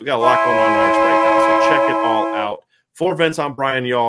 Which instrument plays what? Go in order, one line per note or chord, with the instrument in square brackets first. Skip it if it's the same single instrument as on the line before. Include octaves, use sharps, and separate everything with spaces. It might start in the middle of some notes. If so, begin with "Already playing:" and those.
[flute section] E4 C#5 G#5 C6